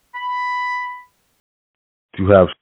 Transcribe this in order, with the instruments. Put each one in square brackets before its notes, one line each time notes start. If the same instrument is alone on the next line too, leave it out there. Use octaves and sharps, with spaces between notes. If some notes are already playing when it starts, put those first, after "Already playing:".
[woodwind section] B5